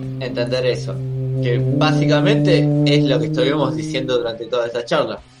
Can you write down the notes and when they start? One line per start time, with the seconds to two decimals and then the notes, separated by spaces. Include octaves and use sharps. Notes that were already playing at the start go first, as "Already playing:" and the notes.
Already playing: C3
0.30 C3
1.72 D3
3.16 D#3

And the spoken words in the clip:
entender eso. Que básicamente es lo que estuvimos diciendo durante toda esta charla.